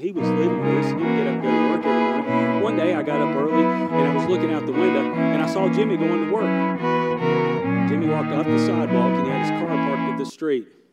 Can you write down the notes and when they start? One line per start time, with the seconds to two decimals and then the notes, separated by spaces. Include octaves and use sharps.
0.17 B2 F#3 A#3 D#4
0.58 C#3 G#3 D#4 A#4
0.99 E3 A#3 C#4 F#4 A#4
1.41 A#3 D#4 G#4 B4
1.82 A#3 E4 G#4 B4
2.24 B2 A#3 C#4 E4 B4
2.65 B2 G#3 D#4
3.06 D#3 A#3 E4 B4
3.48 F#3 B3 E4 B4
3.89 E3 B3 E4 G#4 B4
4.30 B2 G#3 D#4 A#4
4.72 A#3 D#4 F#4 B4
5.13 E3 A#3 C#4 E4
5.54 E3 A#3 C#4
5.96 G#3 D#4 A#4
6.37 F#3 C#4 E4 B4
6.79 E3 B3 F#4 B4
7.20 C#3 E3 B3 F#4 A#4
7.61 A#2 F#3 A#3 C#4
8.03 D#3 A#3 D#4
8.44 A#2 A#3 D#4 A#4
8.85 F#3 B3 E4 B4
9.26 D#3 G#3 D#4 G#4
9.68 E3 A#3 C#4 E4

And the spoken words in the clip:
he was living with us, and he would get up and go to work every morning. One day, I got up early, and I was looking out the window, and I saw Jimmy going to work. Jimmy walked off the sidewalk, and he had his car parked at the street.